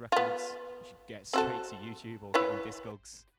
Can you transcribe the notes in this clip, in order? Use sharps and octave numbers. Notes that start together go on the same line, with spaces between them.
B3 F4
C4 F#4 A4
E4 B4 C#5